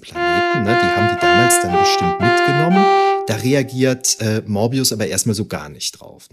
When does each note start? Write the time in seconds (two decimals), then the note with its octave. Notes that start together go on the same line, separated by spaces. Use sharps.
0.17 F4
0.67 F4
1.19 F4
1.70 G4
2.21 F4
2.72 G4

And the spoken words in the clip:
Planeten. Ne? Die haben die damals dann bestimmt mitgenommen. Da reagiert äh, Morbius aber erstmal so gar nicht drauf.